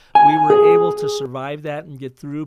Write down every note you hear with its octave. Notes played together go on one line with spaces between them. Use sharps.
G#5
G#4